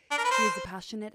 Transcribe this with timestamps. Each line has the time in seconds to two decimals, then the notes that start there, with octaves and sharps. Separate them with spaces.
0.11 D4
0.18 A#4
0.24 B4
0.31 C5